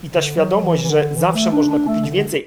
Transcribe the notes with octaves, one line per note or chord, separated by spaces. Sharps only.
D3
F#3
E3
E3
D3
E3
A3
D4
D4
A3
D3
D3